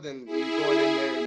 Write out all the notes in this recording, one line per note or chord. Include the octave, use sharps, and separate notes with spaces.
E4 G#4